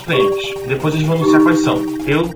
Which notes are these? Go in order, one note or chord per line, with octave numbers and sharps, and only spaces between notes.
G4 D5
D#4 G4 A#5 C#6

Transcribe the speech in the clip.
prêmios. Depois eles vão anunciar quais são. Eu,